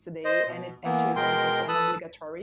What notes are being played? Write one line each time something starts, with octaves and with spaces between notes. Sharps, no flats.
C5 D#5
B2
E3 A#3 B3
B2 G#3 A#4 G5 C6
A4 B4 A5 B5 D#6